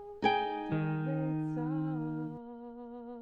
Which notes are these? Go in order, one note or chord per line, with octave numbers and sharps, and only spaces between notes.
D#4 G#4 G5
D#3